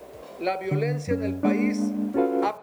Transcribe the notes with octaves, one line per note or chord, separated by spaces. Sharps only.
D3
F#2 C#4
G#3 A#3 D4
C#4 F4 F#4 A4 B4 F5